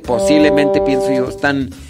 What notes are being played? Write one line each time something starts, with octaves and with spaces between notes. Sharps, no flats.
G3